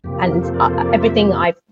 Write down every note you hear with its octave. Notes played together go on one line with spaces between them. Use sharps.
F2 C3 F3 A#3 G4
G4 A#4
A4 C5
A#4 D5
A4 C5
A#4 D5
C5 E5
G4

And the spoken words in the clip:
and uh, everything I've